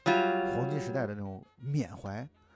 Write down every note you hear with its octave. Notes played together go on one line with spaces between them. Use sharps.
F#3 G3 F4